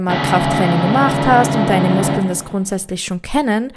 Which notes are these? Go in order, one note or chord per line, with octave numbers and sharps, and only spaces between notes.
D#2 C#3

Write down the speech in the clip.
mal Krafttraining gemacht hast und deine Muskeln das grundsätzlich schon kennen.